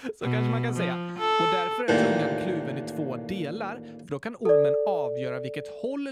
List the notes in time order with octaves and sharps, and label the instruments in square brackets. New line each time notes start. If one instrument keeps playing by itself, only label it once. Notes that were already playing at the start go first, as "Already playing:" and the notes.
[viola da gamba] B2
F3
A4
[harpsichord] A1 D#2 A#2
[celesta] A4 D5